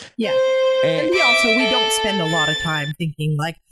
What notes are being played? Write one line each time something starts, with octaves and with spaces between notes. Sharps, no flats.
C5
E5 D6
A4
A6